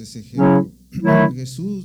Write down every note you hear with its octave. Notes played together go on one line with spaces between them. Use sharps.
C#3 F#3 C#4 E4
D#3 F#3 A3 E4